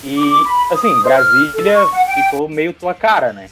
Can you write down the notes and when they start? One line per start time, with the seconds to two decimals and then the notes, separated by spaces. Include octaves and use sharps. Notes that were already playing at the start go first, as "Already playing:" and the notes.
0.17 D6
0.45 B5
0.74 D#6
1.04 C5
1.17 F6
1.55 A4
1.75 C#6
1.92 F#5
2.06 G5